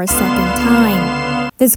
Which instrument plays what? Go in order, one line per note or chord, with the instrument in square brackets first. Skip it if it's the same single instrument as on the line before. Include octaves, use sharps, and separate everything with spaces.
[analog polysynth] C#2 D3 B3 F5 C6 E7